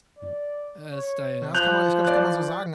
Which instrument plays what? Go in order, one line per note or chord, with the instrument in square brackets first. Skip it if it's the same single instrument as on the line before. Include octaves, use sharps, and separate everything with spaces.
[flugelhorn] D5
C#5
[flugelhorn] F3 [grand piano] F#6 G6 F7
[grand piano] D5 F#6